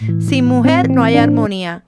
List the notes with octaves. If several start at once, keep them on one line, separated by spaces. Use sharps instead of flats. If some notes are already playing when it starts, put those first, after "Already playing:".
Already playing: A2
E3
E3
A2
A2 C4
E3
C4
E3
D4
A2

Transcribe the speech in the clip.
Sin mujer no hay armonía.